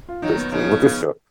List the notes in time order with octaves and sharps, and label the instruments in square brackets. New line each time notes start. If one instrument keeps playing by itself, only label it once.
[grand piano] F4
[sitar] D#3 F#3 [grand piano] D#4
[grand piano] B3
[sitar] C#3 F3 [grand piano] D#4
[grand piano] B3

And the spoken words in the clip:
То есть вот и все.